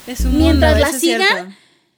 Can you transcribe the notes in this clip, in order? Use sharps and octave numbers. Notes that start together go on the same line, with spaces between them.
A#1
D#2